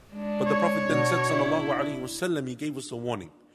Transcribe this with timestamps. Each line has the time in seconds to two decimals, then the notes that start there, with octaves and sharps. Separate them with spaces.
0.12 G#3 D4
0.46 C#5
0.89 B2 D4
1.26 E4